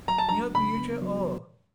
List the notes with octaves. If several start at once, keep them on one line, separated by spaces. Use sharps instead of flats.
F#3 A#5
A5
D4 A#5
C#3 B5
B3
F#3